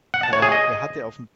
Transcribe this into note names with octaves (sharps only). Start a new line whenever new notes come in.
F#5
A5
C#5
G#4
D#5